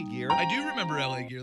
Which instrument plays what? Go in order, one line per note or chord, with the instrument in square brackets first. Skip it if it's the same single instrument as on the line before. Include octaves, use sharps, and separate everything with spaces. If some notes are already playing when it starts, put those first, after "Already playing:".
Already playing: [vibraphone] G3 A#3 D#4
[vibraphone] G#3 C#4 G4 C5 F5 [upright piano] G5 A#5
[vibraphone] C4 F4 C5 D#5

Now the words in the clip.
Gear? I do remember LA Gear.